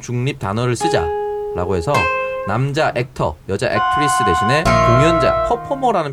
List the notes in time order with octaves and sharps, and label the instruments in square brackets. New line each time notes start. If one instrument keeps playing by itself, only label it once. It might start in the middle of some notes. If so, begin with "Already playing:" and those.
[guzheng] G#4
C5
[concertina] F4 F#5
[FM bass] A#1 [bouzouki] D#3 F4 [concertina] E5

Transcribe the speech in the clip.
중립 단어를 쓰자라고 해서 남자 액터, 여자 액트리스 대신에 공연자, 퍼포머라는